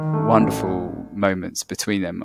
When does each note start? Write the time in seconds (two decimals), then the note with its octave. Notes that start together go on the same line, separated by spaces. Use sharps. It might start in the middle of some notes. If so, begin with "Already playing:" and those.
Already playing: D#3
0.13 A3
0.40 A1